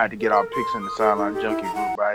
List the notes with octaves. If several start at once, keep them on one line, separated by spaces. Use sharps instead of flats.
A4
A#4
C6
D#6
A4
D#4
G4
E4
A#5
F#5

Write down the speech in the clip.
have to get our picks in the sideline junkie group by